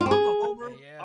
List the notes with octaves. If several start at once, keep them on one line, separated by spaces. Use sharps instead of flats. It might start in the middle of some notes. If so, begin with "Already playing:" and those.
F4
C4
G#4